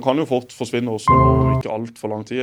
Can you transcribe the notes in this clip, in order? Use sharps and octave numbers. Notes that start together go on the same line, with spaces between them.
D#2 C3 C6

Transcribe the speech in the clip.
Det kan jo fort forsvinne også nå om ikke altfor lang tid.